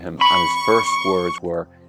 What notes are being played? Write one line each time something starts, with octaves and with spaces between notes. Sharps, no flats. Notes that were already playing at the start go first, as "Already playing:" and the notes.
B5 C#6